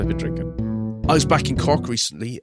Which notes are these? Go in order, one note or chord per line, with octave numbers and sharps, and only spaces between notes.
B1 E3
A2
D2 A2 C#3 F#3
F#2 B2 E3 F3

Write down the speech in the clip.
I've been drinking. I was back in Cork recently